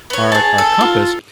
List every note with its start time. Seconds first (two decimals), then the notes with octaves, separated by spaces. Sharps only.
0.10 B3 C#5
0.32 G#4 A5
0.58 A4
0.81 F4